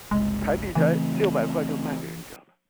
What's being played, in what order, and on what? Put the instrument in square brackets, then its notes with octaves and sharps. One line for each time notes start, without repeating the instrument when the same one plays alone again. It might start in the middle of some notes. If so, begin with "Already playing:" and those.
[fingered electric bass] F#1 C2 [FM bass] G#3
[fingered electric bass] C#3 A3 C4 [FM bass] E3